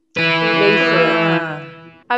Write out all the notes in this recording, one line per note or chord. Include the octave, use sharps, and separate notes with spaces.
E4 B4